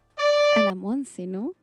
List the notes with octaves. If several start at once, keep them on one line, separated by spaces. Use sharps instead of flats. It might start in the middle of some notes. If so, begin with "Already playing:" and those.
D5